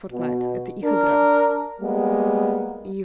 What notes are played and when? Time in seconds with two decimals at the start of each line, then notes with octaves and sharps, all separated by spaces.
0.11 B2
0.82 D4 A#4
1.81 G3 G#3 A#3 B3